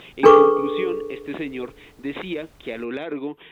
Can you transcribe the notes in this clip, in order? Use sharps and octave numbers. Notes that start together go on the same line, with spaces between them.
D4 G#4 A4 B4 C#6 D6